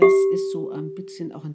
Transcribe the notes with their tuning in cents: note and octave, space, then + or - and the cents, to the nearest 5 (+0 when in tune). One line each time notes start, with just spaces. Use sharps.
G4 -15